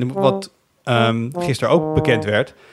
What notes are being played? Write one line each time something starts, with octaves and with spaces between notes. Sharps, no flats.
G3
A3
F3
D#3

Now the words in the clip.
En wat ehm, gisteren ook bekend werd,